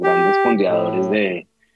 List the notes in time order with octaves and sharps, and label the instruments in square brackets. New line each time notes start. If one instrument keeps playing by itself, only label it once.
[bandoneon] G4
A2